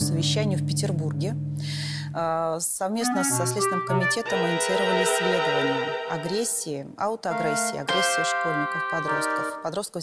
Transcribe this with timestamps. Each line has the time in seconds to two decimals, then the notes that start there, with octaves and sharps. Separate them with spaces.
0.01 G#2 D3
3.01 B3
3.13 C#4
3.30 B2
3.59 G4
3.89 C3
4.01 D5
4.29 G#4 A#4 B4 E5 G5 A#5
7.30 A3 A#4 F5
7.89 G4 C5 F5
9.07 D#4 A#4 D5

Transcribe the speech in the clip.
совещанию в Петербурге. А, совместно со Следственным комитетом мы инициировали исследование агрессии, аутоагрессии, агрессии школьников, подростков, подростков